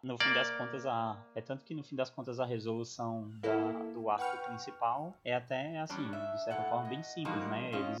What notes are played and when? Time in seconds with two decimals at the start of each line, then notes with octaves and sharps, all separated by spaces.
0.20 A#3 D5
3.43 A#3 E4 A4
4.18 B4 F#5 G5 C#6 F6
5.90 G3 C#4 D4
6.13 E5
6.50 A2 A4 F#5
6.85 D#5
7.25 F3 G3 A#3 D4 D#4 F#4
7.72 C4 C#4 F4 D#5